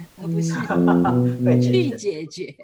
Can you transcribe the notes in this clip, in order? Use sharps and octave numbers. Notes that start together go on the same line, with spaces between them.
E3
F2
B2
B2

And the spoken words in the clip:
而不是被去解决。